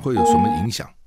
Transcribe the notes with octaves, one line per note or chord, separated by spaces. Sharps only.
A#3 G#5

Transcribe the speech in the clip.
会有什么影响？